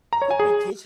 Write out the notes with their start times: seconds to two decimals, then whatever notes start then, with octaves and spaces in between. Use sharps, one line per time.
0.13 A#5
0.22 C#5
0.31 G#5
0.40 G#4